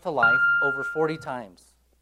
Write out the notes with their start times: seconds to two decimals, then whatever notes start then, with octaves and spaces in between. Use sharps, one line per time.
0.23 F6